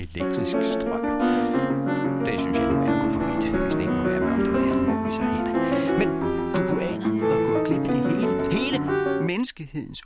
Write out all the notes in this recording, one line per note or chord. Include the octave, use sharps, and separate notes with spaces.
F#3 C#4
F3
A3 C#4
C#4
A#3
D4
B3 F4
A#3
C#3 C4
C#3
F#3 D4
C#3
A#3
F#2
A#3 E4
C#3
A2 D4
A2
E3 D4
A2
F#3 C#4
D#3
F#3 B3
F#3
F#2 A#3
G3
C4
F#2
A3
A3
A3 B3
F4
E3 C4
C#4
E3 F#4
E3
F2 G4
F2
F#3
F#3
A2
A2
E3 A4
E3
D#4
C#3
B3
F#3
F#2 A4
F#2
F#2
D3
F#4 G4
C#4